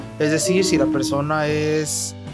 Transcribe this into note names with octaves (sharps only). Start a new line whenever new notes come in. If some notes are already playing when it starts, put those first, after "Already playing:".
D#5
D5
F#4
D#4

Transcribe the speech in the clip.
Es decir, si la persona es,